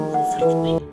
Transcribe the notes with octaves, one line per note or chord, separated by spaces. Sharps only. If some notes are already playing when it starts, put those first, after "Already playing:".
Already playing: D#3
F#5
E3 B4